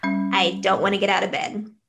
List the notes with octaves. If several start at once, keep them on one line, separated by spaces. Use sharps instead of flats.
G3 C#4